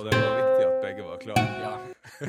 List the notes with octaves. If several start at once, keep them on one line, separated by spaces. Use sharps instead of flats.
C4
F#4